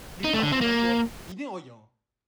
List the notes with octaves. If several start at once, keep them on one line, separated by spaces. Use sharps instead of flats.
D#4
A3
D3
C4
A#3